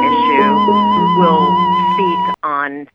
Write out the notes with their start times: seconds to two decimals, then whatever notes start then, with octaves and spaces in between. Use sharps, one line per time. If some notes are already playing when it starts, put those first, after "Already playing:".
Already playing: B3 C#4 D#4 B5
0.10 A#3
0.38 G#3
0.68 G#3
0.96 F3
1.19 F#3
1.40 F4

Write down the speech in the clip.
issue will speak on